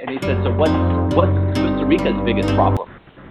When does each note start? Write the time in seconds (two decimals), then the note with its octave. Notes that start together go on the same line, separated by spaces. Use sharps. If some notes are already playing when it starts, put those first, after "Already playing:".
0.22 F#1 F#2 G3
0.66 F2 C4 D#4
1.10 F#1 F#2 G3
1.55 G1 G2 C4 D#4
1.98 G3
2.43 D#4
2.48 C4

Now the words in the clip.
And he said, "So what's what's Costa Rica's biggest problem?"